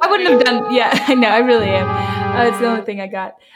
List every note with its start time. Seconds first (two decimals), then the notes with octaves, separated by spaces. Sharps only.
0.28 A4 B4 G#5 D#6
1.59 F#2 A2 F#3 G3 G4 G#4